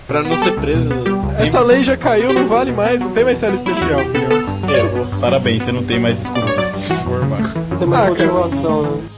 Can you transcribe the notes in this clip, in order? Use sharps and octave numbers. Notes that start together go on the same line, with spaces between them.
B2
B3
G4
G3 A4
C#2
B2
B3
G3 G4
C#2
B2
B3
F#3
E2
B2
B3
G4
F#3 F#4
E2
B2
B3
F#3
E2
B2
B3
F#3 E4
E4
E2 F#4
B2 G4
B3 A4
B3 A4
G2
F#3 D5
C#5
G2
B3
G2
F#3
G2
B3
G2
F#3
G2
B3
D5
G2
C#5
F#3 D5
G2
E3 F#4
F#2
C#3
A3
E3
F#2
C#3
A3
E3 E4
F#2
C#3
A3
E3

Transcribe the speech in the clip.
Pra não ser preso, Essa lei já caiu, não vale mais, não tem mais cela especial, filhão. errou. Parabéns, você não tem mais desculpa pra se formar. Não tem mais Ah, cara. motivação, né?